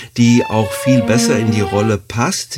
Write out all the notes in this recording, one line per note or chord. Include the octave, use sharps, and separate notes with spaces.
A5
C#5
A#3
G4